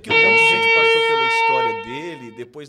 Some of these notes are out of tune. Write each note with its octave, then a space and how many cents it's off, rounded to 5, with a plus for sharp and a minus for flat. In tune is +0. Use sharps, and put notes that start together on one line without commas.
A#4 -40